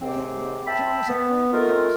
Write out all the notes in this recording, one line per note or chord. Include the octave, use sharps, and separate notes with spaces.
D#2 G#2 C3 C4
E5 G5 A5 B5
B3
A3 D#4 F4 A#4